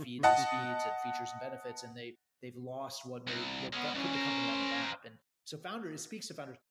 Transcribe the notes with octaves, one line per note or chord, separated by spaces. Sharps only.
D#5 F#5 A5
C2
G#3 B3 C#4
G2 E3 C#4
A#4 C5